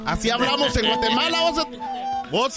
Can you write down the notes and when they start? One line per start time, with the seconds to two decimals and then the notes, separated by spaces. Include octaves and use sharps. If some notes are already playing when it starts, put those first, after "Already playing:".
Already playing: A3
0.38 B3 B5
0.85 B3 A5
1.32 A5
1.80 A5
1.87 G5
1.94 F#5
2.02 G5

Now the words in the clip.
Así hablamos en Guatemala, vos, vos